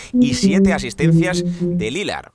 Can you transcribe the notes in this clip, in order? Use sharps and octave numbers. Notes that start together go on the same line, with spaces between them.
B3
G3
E3
F3
F3